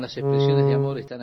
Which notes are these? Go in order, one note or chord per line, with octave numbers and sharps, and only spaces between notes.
C#3